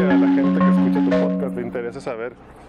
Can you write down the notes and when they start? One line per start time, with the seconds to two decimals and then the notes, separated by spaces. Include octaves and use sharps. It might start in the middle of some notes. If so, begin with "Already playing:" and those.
Already playing: F#3 F#4
0.10 C#4
0.27 C#4
0.44 F#3
0.61 F#3
0.77 C#4
0.95 C#4
1.11 F#3 B4 D#5
1.29 F#3